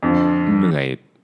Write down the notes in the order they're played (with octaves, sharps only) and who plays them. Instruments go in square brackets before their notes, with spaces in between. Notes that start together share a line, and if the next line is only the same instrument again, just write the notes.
[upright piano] F2 D3 F3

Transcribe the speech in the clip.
เหนื่อย